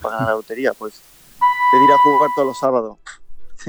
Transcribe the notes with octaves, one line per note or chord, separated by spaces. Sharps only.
B5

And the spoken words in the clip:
para ganar la lotería? Pues te dirá jugar todos los sábados.